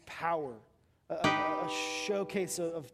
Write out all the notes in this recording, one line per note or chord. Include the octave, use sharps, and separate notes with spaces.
D#4 G4 B4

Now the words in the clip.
power, a, a showcase of